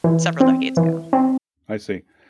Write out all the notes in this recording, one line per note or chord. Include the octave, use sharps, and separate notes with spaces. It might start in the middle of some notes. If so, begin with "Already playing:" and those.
E3
C4
E3
C4